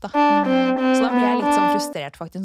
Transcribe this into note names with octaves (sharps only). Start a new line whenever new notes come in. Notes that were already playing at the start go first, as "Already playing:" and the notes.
D4
C4
C4
B3
D4